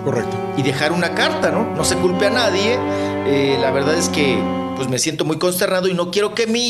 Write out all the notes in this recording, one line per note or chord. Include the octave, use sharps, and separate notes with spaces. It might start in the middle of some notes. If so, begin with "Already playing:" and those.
Already playing: A2 F#3
G4
G2 F#3 F#4
D#4
D4
C4
G2 D3 G3 C4
D4
D4
F#2 F#3 A#3
C4
C4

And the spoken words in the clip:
Correcto. Y dejar una carta, ¿no? No se culpe a nadie. Eh, la verdad es que pues me siento muy consternado y no quiero que mi